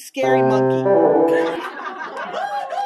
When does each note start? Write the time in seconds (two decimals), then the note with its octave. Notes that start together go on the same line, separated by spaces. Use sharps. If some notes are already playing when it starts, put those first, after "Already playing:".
0.23 C3
0.85 G3
0.95 E3
1.05 D3
1.14 E3